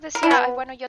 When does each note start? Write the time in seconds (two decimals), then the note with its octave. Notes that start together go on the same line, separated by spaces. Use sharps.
0.15 A#4
0.23 E4
0.31 B3